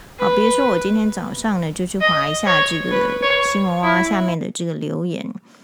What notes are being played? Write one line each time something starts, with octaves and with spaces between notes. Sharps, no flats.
B4
D#5
C#5
B4
C#5
E4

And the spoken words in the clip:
好，比如说我今天早上呢，就去划一下这个新闻哇下面的这个留言，